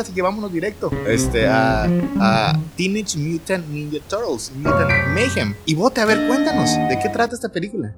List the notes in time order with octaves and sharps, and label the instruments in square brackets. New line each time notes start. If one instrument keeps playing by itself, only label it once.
[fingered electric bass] C#3
C3
B1
C3
A1
F3
C#4
G3
C#3
D#3
[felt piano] F1 C#5 C#6 [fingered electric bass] F#2 B2 [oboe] F5
[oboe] G4 [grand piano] B6 D7
[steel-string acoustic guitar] A3 A#3 D4 [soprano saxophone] D#5 [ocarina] E6
[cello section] D#2 [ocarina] F#5
[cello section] G2 E4